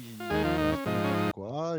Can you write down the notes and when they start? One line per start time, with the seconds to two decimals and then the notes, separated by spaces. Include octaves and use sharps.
0.20 F4
0.30 D#2 D#3 G#3 G#4
0.44 F3 F4
0.58 D#4
0.72 C#4
0.85 G#2 F3 D#4
1.04 C#4
1.14 D#4